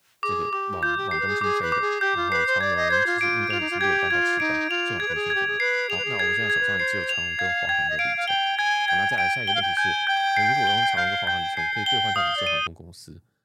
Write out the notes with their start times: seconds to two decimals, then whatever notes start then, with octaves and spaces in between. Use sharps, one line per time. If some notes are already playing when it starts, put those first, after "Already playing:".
0.23 G#4 D6
0.52 G4 D6
0.82 F4 G6
0.97 G4
1.11 G4 C7
1.20 B4
1.27 G#4
1.41 G#4 D6
1.62 B4
1.72 D6
1.81 G#4
2.01 G4 G6
2.16 F4
2.31 B4 C7
2.47 C5
2.61 D5 G#6
2.76 D#5
2.91 C5 G#6
3.06 F4
3.21 F4 D7
3.50 F4 F7
3.60 D#4
3.70 F4
3.80 G4 G#6
4.11 F4 G#6
4.40 D#4 D7
4.70 F4 F7
5.00 G#4 G#6
5.08 B4
5.15 G#4
5.30 G4 G#6
5.47 G#4
5.60 B4 C7
5.89 G#4 F7
5.97 B4
6.05 G#4
6.19 G#4 G#6
6.40 G#4
6.50 G#6
6.60 B4
6.78 C5 C7
7.09 F7
7.39 F5 G#6
7.68 G5 G#6
7.89 D#5
7.98 F5 D7
8.17 F5
8.28 G5 G7
8.58 G#5 G#6
8.88 G5 G#6
9.11 G#5
9.17 G5 D7
9.47 G5 G7
9.55 F5
9.62 G5
9.77 G#5 G6
10.07 G5 G6
10.37 C7
10.67 G7
10.97 F5 G6
11.27 G5 G6
11.56 G#5 C7
11.75 G#5
11.86 G5 G7
12.16 F5 D#6
12.37 D5
12.47 D#7